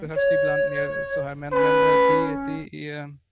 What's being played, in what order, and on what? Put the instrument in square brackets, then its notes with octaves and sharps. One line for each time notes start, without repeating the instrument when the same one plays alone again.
[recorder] C#5
[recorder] C#4 [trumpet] B4